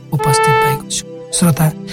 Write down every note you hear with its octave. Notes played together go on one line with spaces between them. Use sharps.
A4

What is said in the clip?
उपस्थित भएको छु। श्रोता